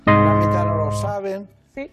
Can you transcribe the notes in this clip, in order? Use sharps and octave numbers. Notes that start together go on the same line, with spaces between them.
C2 G#2 D#5 C6